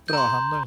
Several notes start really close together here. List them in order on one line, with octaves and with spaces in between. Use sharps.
G6 A#5 C6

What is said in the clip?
trabajando en